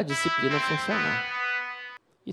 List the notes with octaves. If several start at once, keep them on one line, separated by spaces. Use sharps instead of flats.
E4
C4
B3
B3